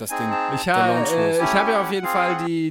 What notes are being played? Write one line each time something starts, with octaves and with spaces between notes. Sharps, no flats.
C4 D#4 G#4 G#5
A5
A5
A#3 D#4 F#4 A#5
A#5
A5
A3 C#4 E4 G4 G#5
G5
F#5
F#5
C4 F4 G#4 F5
F#5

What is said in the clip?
das Ding. Ich habe Launch äh, ich hab ja auf jeden Fall die,